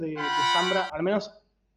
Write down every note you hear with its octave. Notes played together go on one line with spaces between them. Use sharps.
F4 F#5 G5 B5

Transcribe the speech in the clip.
de, de Zambra, al menos